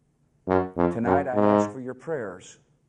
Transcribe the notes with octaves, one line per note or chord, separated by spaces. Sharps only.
F#2
F2
F#2
G#2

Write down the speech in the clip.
Tonight, I ask for your prayers